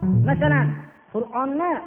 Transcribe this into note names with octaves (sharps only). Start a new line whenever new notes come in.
F#3
A#2
D#3
F3
D3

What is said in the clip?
masalan qur'onni